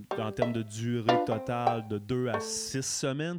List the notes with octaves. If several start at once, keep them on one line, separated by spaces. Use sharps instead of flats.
G3
E5
D4 F4 B4
C4
G5
A3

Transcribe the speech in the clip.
en termes de durée totale de 2 à 6 semaines.